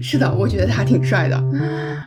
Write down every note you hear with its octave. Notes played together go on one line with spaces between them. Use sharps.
C3
A2
F2
G2
A2
C3
D3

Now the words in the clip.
是的，我觉得他挺帅的，